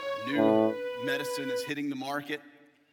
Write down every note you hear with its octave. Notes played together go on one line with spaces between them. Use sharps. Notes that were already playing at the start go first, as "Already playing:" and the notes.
Already playing: C#5
A2 B4